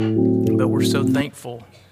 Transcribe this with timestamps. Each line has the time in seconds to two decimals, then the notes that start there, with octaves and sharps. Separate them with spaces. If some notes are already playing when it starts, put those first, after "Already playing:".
Already playing: A2
0.16 F#3 C4
0.45 A2
0.74 F#3 C4
1.03 C3